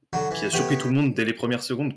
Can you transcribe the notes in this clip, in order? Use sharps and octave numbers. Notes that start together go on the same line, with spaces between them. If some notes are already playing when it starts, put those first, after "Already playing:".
D3 F#3
E3
A2 B3 G4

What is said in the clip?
qui a surpris tout le monde dès les premières secondes.